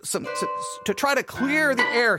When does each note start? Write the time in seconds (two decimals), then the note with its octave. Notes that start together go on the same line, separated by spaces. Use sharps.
0.24 B4 C5 D5
1.35 G#2 F3
1.79 D4 B4 B5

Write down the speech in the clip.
some, some, to try to clear the air